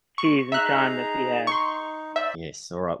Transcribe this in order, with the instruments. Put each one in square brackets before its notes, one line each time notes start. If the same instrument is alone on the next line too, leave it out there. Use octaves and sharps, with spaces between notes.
[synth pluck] C#6
[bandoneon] D#4 G#4 A#5 [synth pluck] E5 F#6
[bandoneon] D#4 [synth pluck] C6 C#6
[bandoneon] C5 D5 [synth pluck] E5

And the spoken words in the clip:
cheese and charm that she has. Yes, all right.